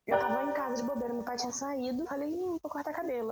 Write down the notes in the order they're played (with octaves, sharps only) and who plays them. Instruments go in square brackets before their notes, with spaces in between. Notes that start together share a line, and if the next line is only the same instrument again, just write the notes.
[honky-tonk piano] G4 D5 G5 A#5 F#6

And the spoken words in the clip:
Eu tava em casa de bobeira, meu pai tinha saído. Falei, hum, vou cortar cabelo.